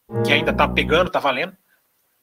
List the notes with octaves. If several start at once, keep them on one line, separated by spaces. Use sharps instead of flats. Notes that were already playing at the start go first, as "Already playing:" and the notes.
A#2 G#3
B1